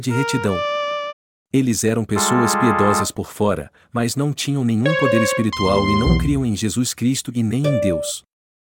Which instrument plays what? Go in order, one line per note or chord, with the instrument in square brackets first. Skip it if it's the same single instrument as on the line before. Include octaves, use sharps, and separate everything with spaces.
[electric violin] A#4
D5
[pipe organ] G3 G#3 F4 G#4 A4
[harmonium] C5 [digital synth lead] C#5
[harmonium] D#2 [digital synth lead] C6
[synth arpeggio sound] B1 E2
[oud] D5